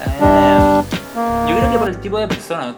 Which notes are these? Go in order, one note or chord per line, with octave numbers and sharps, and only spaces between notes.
G3 D4
A#3